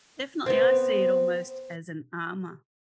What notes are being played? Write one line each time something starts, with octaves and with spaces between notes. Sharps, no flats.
B3 C4